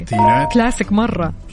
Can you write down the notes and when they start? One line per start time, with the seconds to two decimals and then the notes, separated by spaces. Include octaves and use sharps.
0.13 F5
0.19 A#5
0.25 D#5